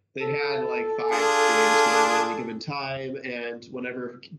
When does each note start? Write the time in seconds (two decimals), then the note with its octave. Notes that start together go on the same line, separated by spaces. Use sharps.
0.21 A4
1.12 D4 F4 G#4